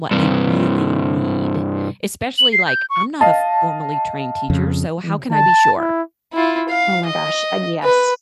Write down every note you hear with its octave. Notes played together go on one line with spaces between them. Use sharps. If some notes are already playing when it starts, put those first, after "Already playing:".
G2 C3
F#7
C7
G6
C#6
D#5 F5 A5
F2 C#3
A5
E4
E4 F4
F5
D#5
B4